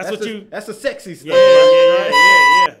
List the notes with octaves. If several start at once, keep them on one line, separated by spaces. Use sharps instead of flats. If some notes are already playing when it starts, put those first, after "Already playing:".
C5
B5